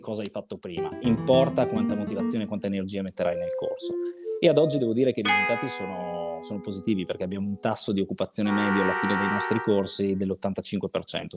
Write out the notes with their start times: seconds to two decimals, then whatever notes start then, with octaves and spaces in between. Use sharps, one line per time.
0.77 G4
0.92 E4
1.04 D2
1.17 E3
1.33 E3
1.49 C4
1.62 G4
1.76 A#3
1.89 D#4
2.07 A3
2.19 A#3
3.18 C5
3.81 F4
4.24 A4
4.44 D#5
5.25 B3 G#4
8.47 F#4 G4 A4 A#4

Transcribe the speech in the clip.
cosa hai fatto prima, importa quanta motivazione e quanta energia metterai nel corso. E ad oggi devo dire che i risultati sono, sono, positivi perché abbiamo un tasso di occupazione medio alla fine dei nostri corsi dell'85%